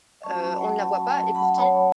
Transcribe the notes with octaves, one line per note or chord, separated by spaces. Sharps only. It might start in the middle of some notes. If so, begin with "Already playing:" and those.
F#3 A3 C#4 F#4 A5 C#6
F#5 B5
A5 C#6
F#3 A3 C#4 F#4 A5 C#6
F#5 B5
C#5 F#5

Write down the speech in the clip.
euh, on ne la voit pas et pourtant,